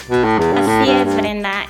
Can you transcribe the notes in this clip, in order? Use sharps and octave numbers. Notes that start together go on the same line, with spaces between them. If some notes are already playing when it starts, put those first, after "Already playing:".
B2
A2
E2
G2
A2
G2
G2